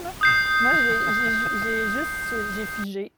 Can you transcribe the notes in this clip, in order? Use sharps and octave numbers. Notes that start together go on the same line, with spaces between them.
D#6 G6 C7